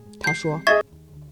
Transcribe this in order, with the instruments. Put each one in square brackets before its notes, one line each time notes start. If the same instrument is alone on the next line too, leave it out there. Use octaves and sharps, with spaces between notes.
[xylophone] G6 C7
[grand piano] G#4 D#5 E5 [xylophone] C#6 G#6 A6